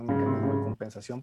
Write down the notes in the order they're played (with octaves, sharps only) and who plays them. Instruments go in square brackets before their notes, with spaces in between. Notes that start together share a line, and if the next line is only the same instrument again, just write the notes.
[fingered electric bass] G#2 F#3 C4 [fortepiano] C#3
[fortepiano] C3
C#3